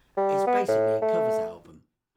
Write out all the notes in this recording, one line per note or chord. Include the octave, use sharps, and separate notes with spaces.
G3
B3
A2
A3